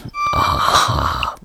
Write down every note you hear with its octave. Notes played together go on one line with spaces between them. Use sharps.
D6